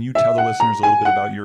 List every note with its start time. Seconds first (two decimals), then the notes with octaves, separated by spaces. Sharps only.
0.15 E5
0.38 F#5
0.60 A#5
0.83 G#5
1.05 F#5